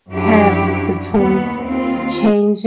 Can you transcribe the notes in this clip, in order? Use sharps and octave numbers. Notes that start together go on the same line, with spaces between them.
F#2 F3 D4 E4 F#4 G4
D#2 B3
D#2 C4 F4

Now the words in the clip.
have the choice to change